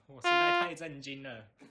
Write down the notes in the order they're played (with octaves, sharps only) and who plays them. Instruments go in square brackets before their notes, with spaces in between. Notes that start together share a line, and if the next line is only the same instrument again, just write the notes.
[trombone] F4